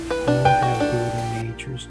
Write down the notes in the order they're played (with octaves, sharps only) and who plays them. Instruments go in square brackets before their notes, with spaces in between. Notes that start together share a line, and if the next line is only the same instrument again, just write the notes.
[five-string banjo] B4
D4
[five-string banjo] B4 [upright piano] G5
[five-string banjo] F#4
D4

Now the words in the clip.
all have Buddha natures